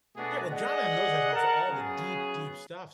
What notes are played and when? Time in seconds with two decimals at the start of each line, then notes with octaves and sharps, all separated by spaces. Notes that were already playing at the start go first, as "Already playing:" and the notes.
0.16 B2 A3 B3 D4 F#4 G#4
0.52 G#4 D5 D#5 F#5
1.33 A#4 F#5 A5
1.69 C#3 F#3 B3 G#4